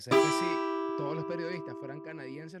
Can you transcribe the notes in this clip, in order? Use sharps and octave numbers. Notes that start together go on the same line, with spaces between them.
E4 G4